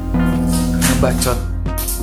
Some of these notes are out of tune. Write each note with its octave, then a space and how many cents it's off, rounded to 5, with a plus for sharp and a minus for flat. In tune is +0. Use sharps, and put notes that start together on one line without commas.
F3 -35 B3 +0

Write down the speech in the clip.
ngebacot